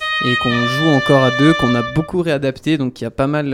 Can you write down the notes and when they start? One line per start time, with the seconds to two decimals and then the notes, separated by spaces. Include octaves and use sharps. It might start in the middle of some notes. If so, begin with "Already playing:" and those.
Already playing: D#5
0.53 D5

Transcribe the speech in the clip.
et qu'on joue encore à deux, qu'on a beaucoup réadapté, donc qui a pas mal